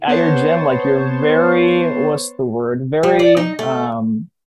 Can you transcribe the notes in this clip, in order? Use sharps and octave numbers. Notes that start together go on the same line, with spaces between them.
B3 C5 C#5 A5
G3
D5
D#4
A3